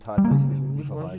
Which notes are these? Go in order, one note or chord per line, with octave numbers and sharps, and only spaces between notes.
G3
A#3
C#3